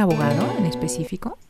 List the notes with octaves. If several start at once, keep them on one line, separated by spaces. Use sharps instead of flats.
A3
A#2
C#4
B2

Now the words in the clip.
abogado en específico?